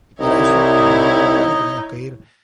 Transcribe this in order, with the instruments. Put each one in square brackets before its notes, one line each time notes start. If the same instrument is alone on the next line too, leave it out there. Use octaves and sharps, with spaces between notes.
[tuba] C2 [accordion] D#4 D#5 [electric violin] E4 C#5